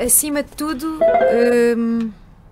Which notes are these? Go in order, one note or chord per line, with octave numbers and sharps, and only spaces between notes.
E5
B4
F5
C5